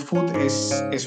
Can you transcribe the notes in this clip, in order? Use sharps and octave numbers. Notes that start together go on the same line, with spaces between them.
C#4
G#2
C#3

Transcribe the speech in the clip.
Food es, es,